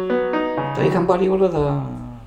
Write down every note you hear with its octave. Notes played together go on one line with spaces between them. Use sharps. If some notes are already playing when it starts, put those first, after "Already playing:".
Already playing: F#3
B3
D#4
C#3
F#3